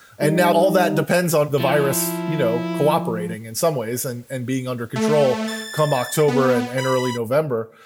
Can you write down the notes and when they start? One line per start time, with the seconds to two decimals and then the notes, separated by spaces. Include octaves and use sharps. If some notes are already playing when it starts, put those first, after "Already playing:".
0.22 G3 D#4
1.60 F3 E4
4.96 A3
5.48 A6
6.28 B3
6.78 B5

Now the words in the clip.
And now all that depends on the virus, you know, cooperating in some ways and, and being under control come October and, and early November.